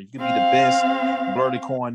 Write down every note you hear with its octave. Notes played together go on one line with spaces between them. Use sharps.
C4 F5